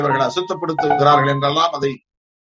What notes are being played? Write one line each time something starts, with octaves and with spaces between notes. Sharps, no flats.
A#5
F#5
F#5
C6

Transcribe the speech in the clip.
அவர்கள் அசுத்தப்படுத்துகிறார்கள் என்றெல்லாம் அதை